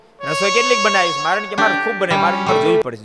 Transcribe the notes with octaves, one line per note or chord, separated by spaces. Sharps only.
C#5
D4 G4
G3 C#4
G3 A3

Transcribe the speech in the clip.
રસોઈ કેટલીક બનાવીશ? મારે કે મારે ખૂબ બને મારે મારે જોવી પડશે.